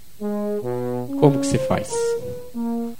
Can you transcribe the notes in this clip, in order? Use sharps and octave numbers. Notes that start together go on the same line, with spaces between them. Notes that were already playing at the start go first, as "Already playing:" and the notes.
G#3
B2
C#4
C5
A#4
B4
A#3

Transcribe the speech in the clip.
Como que você faz?